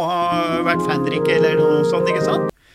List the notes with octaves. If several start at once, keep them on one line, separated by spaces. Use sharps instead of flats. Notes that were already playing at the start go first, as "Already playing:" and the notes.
F4
F3 D#4
C4 D#4 F4
F3 G#4
C4 D#4
D3 A#4
G#4
F3 A#3 A#4
D3 A#4
F3 A#3
D#3 C5
D#5
G#3 C4 D#4 G4
G4